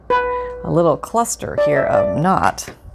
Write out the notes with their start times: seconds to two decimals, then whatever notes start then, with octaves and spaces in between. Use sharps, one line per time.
0.10 B4
1.58 D5
1.76 E5
1.94 D5